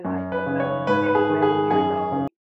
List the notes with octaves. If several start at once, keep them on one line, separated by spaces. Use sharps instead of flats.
F#2
B4
C#3
C#5
G#2 B4
B4
G#4
D#3
G#4
F#2 G#4
C#3